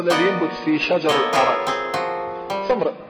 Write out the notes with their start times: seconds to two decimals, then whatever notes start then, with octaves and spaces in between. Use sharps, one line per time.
0.10 A#3 B3 F#4 D5 D#5 F#5
1.09 A#3 B3 A4 C#5 D#5
1.33 B3 F4 G#4 A#4 C#5 E5
1.67 C4 G#4
1.94 F3 F#4
2.50 G3